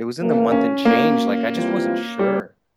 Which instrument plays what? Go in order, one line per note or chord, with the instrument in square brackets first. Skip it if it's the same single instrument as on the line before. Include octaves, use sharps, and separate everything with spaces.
[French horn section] C#3 E3 A#3
[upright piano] C#4
A#3
[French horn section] E3 G3 C4 F4
[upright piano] G3